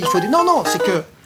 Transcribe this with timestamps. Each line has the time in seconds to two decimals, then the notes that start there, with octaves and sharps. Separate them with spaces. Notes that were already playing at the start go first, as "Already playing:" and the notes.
0.02 B3 C6
0.14 G#4 G5
0.38 A4
0.65 D#3 G#4
0.80 D#4 B4